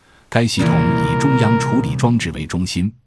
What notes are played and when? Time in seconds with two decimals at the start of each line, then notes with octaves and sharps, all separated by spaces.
0.59 C2 A#2 C#3 E3 A#4